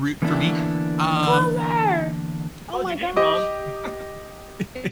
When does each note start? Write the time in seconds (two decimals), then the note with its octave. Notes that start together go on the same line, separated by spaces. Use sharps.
0.22 D3 E3 A#3 B3 D4 E4
3.16 G4 D#5 D6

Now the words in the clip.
root for me. Um, Clover! Oh Oh, my your name gosh. Wrong. It